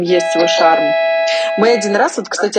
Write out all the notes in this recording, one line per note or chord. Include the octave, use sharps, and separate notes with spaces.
E5 G#5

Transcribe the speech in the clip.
есть свой шарм. Мы один раз, вот, кстати,